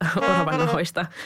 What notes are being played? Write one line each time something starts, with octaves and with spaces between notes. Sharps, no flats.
A#3 C#4
C4
B3
A#3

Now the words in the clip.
oravan nahoista